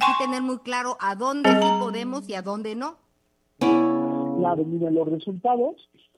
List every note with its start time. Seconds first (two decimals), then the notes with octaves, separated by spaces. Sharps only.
0.01 G5 G#5 C6 C#6
1.44 G3 C4 G#4
1.62 A#5
3.61 C#3 B3 C#4 E4 D5